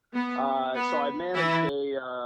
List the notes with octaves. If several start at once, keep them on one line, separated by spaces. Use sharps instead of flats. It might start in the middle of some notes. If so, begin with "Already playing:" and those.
B3
B3
E3 E4